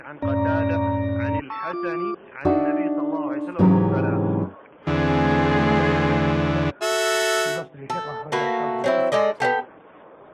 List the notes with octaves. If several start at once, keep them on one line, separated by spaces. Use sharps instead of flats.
F#2 A2 C#4 D5 A#5
A5 C#6 E6
F4 D6
D4 D#4 F#4 A4 E5
G#2 C3 E3 F#3 G#3 C#4
E2 D3 A3 C4 G#4
F#4 A4 E5
A4
A3 A#3 F#4 B4
F#3 C4 E4
G#3 A4 D5 D#5
B3 C4 G4 A4